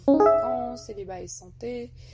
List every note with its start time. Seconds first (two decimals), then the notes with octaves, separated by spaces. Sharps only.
0.08 C#4
0.14 D#4
0.20 G#4
0.26 E5